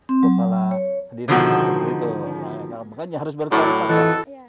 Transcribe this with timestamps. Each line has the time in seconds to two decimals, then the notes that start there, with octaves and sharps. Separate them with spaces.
0.09 C4
0.23 F#3
0.71 C#5
1.28 B2 D3 D#3 F3 G#3 F#4
3.52 A2 F#3 D4
3.89 F2 E3 F#4 A4 D#5